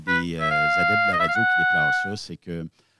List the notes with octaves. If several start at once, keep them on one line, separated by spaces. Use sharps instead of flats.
B4
E5
F5
D#5
E5
F5
F#5